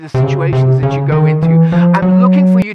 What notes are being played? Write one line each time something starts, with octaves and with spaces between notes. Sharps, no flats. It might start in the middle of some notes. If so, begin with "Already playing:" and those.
C3
C#3
C3
C#3
D#3
E3
F3
F#3